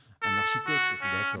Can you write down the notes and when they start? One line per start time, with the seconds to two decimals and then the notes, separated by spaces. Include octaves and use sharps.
0.22 A4
0.67 F#4
1.02 C#4